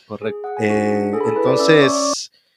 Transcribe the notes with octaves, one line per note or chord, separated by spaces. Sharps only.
G#4
G#4 F#5
G#5
D4 F#4 F#5
D4
G#4 A4 G#5
B5
A4 A5
E4 B4 B5
D5 D6
C#4 E5 E6
D5 D6
C#4 C#5 C#6
D5 D6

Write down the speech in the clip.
Correcto. Eh, entonces,